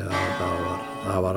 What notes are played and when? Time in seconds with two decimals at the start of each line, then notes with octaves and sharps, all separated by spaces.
0.10 A2 C#3